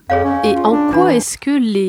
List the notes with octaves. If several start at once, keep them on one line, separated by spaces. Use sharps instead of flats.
F2 G#4 C#5 F5
C#4
F4
D4
E3 D4 B5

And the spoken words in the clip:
Et en quoi est-ce que